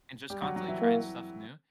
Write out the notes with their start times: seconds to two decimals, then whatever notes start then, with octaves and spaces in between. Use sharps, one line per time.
0.30 G3 G4
0.42 F#3 F#4
0.56 F#3 F#4
0.68 E3 E4
0.82 A#3